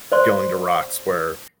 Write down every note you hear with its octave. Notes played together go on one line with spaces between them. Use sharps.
C5 D5 C6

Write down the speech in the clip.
going to rocks where